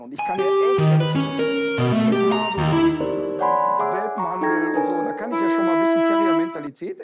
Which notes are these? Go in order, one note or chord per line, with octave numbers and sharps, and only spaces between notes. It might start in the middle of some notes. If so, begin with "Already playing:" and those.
G#5
G4
D#3
B4
C#4
A#4
B2
A3
G4
A#5
D#2
E4
B3 D#4 G4 A#4 C5 D5
C#5 D5 F#5 G#5 B5 C6
G#4 E5 F#5 G#5 D6 E6
A#5 C#6
D#4 E4 A4 G5 G#6 A#6
D4 A#4 B4 C#5 G#5
E4